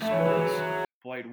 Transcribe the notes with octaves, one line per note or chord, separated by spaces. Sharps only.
A3 E5
C#5
E3
B4
E3 G#4
F#3